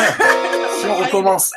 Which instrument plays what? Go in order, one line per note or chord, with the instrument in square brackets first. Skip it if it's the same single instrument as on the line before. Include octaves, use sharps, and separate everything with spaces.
[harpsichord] C4 [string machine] F4 D6 D#6 [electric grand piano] A#4 C#5 E5 [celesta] A#5